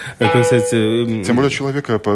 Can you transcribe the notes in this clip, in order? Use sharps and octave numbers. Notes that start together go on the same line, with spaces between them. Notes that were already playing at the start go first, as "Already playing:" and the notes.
B4 G#5